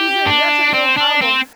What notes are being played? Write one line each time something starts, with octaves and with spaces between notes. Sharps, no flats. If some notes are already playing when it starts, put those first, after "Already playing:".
Already playing: G4
D4
C4
D4
C4